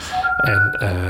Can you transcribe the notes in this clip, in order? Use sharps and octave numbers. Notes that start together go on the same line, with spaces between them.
F#5
F6
F6
F#6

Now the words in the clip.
En